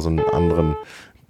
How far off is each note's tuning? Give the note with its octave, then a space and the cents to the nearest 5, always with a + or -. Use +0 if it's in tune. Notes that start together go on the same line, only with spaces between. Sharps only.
A4 -30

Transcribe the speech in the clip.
so einen anderen,